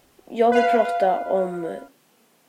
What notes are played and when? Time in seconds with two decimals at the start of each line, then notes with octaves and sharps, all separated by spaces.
0.52 B4 F5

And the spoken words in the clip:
Jag vill prata om